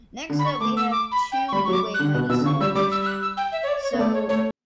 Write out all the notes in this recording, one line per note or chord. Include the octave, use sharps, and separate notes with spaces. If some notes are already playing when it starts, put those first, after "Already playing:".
D3
B5
C#6
A3 D6
E6
D6
B5
G5
C#6
G3 B5
F#3 C#6
D6
F#6
D3
B2 F#6
B2 E6
D3
C#3 C#6
G3 E6
G3 D6
E6
E6
F#6
E6
G5
E5
C#5
D5
C#5
B3
A3 D5
C#5
A3 C#5